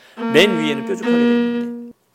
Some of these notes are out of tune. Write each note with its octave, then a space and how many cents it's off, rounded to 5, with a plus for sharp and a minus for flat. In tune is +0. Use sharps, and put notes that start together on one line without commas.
A#3 -35
A#3 +40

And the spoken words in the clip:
맨 위에는 뾰족하게 돼 있는데